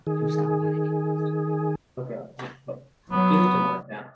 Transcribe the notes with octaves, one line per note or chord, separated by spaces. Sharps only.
D#3 G#4
F#3 B3